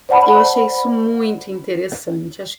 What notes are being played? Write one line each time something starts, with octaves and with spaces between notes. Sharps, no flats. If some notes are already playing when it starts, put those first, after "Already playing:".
C5 D5 F#5 A5 B5